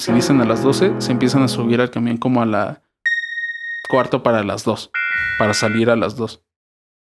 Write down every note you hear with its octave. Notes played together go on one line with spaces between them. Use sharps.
D2 F3 F#3 E4
B2 G#3
A#6
F6 F#6 A#6 C7 D7 E7
F#6 A#6 B6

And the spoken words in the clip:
Si dicen a las 12, se empiezan a subir al camión como a la cuarto para las 2, para salir a las 2.